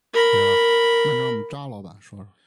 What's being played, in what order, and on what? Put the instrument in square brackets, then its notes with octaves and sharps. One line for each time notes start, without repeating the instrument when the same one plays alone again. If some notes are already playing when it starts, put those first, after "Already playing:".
[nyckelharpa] A#4 B5